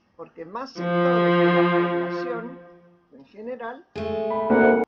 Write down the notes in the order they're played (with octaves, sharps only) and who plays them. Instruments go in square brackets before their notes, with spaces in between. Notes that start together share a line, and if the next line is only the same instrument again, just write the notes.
[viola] F3
[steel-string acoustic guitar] G#3 A3
[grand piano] B5
[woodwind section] D2 G#2 F#5 [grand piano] A#3